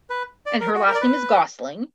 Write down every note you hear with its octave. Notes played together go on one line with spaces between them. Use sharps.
B4
D5
A#4
F#4
A#4
D5
B4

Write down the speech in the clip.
and her last name is Gosling.